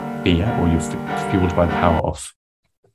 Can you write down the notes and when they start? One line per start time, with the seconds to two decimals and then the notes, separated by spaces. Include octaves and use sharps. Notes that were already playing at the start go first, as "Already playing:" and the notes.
Already playing: D#2 D3 G3 A#3
0.46 D#2 D3 G3 A#3
1.07 D#2 D3 G3 A#3
1.69 D#2 D3 G3 A#3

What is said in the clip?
fear or you're f- fueled by the power of